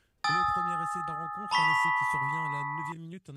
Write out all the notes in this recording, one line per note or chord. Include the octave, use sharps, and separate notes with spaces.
G#5 D#6 E6 A6
A5 B5 C#6 B6